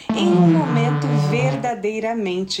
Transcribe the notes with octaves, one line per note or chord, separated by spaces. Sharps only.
A3
G3
F3
E3
D3
C#3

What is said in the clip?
em um momento verdadeiramente